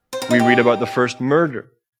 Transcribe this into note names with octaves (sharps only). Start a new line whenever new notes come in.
C5
A#4
D#4
G4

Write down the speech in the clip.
we read about the first murder.